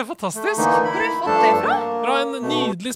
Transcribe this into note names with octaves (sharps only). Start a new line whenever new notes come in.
A3
D3 E3 A3 A#3 D#4
E4 B5
G2 F3 A3 D4 A4 A5
A#3
B2 A3